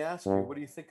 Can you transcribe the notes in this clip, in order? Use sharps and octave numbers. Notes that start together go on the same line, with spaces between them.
G2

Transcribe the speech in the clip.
ask you, what do you think